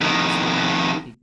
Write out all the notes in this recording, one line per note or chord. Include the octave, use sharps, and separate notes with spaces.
F2 D#3